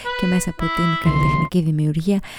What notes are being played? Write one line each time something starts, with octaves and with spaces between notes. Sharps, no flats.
B4
E4
C2 D3 E3 C6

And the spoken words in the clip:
και μέσα από την καλλιτεχνική δημιουργία,